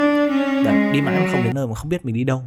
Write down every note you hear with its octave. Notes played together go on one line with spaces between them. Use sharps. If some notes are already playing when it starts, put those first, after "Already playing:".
Already playing: D4
C#4
G#3
F#3